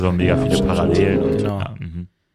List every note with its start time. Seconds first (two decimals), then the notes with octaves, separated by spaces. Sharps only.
0.21 C3 D#3 G#3 C4
0.51 G2 G3 C#4 G4 A#4
0.81 D#3 G#3 C#4 F4 G#4
1.11 C#3 G#3 C4 G4 A#4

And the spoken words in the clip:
Auch mega Absch- viele Abschnitt. Parallelen und Genau, ja, mhm.